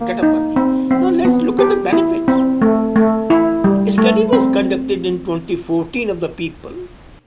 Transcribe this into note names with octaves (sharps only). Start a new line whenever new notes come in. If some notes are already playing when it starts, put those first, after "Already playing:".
Already playing: A#3
D#4
C4
C4
B3
G4
E4
C4
A3
A3
E4
G3
A3
C4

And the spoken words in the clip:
get up early. Now let's look at the benefits. A study was conducted in 2014 of the people